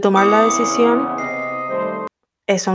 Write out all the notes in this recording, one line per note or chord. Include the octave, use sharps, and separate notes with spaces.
E2 C#3 B3 C4 E4 D6 D#6 C#7
C3 D#5 C7
D#3 G3 A3 C5